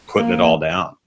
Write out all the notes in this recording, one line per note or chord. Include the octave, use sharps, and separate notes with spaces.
A#3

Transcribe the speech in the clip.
putting it all down.